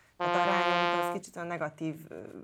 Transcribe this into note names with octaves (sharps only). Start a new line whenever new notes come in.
F3